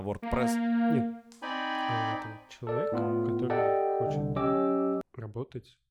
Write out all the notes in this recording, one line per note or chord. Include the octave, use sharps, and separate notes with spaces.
A#3
C4 D#4 D5 G5 G#5 B5
A4 D5
A2 B3 F4
G4 A4 D5 D#5 F#5 G5
C2 D3
F#3 C#4 G4 D#5 D6 E6